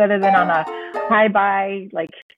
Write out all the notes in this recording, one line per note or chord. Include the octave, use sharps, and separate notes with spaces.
A#4 G5 B5
D4 C5 D#5 F#5
A#5
F4 A4
G#4 D5 D#5 A5